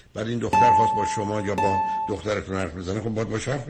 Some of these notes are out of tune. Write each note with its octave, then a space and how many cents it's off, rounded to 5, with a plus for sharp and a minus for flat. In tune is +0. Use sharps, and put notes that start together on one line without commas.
A5 -10
A5 -5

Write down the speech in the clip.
بعد این دختر خواست با شما یا با دخترتون حرف بزنه خب باید با حرف